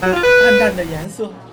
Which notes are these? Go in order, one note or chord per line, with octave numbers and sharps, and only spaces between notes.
F#3
F4
B4